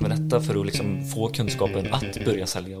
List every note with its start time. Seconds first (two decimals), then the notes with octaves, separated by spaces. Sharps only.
0.01 D#3
0.74 C#3
1.47 C3
1.65 G2
1.84 G#2
2.02 G2
2.16 G#2
2.20 G2